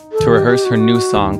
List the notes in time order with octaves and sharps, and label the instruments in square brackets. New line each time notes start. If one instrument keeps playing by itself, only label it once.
[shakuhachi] A4
G4
G4
F#4
G4
F#4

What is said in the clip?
to rehearse her new song